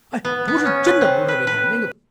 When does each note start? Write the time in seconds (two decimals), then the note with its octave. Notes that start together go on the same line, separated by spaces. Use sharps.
0.25 B3
0.48 B3
0.65 C#4
0.86 B4
1.01 C4
1.28 B4
1.47 B4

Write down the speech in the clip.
哎，不是真的不是特别甜，那个